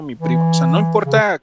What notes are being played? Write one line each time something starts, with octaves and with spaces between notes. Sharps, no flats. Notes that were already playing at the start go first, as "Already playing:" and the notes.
E3
C#3